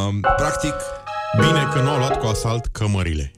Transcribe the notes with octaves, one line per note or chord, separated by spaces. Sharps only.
C5 C#5 F#5 G#5 D6 E6 F#6
D#5 G#5 E6
D2 G#3 G4 A#4 B4 C#6 F#6
G#4 F5